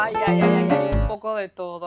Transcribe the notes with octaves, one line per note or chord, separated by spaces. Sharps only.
A4
F3
G#3 A#3 F4
C#3 D4
G#1